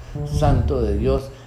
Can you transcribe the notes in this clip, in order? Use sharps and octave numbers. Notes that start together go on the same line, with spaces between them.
D3
D3
G#2
D2
C#2
B1